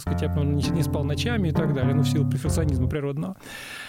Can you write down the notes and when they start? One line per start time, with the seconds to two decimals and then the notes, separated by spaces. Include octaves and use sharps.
0.07 F2
0.63 F1 D3 C4
1.55 D3 D#3 F3 G#3
1.82 G#2 C#3 B3
2.46 C2 F2